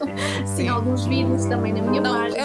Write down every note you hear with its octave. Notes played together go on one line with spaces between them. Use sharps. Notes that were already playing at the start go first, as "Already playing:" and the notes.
G2
E3 E4
D#4 G#4 C5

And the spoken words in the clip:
em alguns vídeos também na minha Não, página.